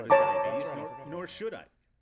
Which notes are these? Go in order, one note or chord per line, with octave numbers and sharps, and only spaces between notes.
C#5 A5 A#5 D6